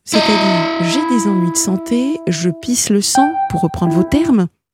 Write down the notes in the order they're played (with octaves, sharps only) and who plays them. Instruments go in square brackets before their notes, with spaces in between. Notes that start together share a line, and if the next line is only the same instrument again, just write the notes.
[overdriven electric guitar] E4 D#5
[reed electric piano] G5
E4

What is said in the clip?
C'est-à-dire, j'ai des ennuis de santé, je pisse le sang, pour reprendre vos termes.